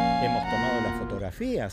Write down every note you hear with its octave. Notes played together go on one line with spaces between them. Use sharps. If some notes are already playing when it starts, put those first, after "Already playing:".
Already playing: A#2 F3 A#3 C#4 F5 G#5
B2 A#3 F4 F#5 A#5